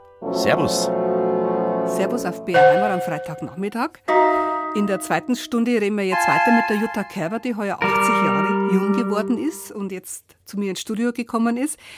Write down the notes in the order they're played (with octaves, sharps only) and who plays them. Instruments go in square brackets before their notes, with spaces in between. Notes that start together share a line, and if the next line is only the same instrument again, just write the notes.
[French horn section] B2 F3 F#3 A3 C#4
[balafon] C5 F#5
[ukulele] D#4 F#4 E5 F5
[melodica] F4 G#5 A5 C6
[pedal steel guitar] G3 A#4